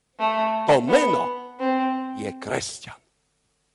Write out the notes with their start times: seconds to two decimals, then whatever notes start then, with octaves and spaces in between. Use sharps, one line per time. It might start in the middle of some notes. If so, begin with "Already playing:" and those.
0.19 A3
0.88 B3
1.59 C4